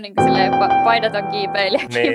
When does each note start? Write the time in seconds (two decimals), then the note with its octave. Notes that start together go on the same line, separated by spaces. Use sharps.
0.18 E2 B2 A3 C4 G5
0.35 G5
0.53 G5
0.70 G5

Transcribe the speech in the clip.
niinku silleen pa- paidaton kiipeilijä Niin.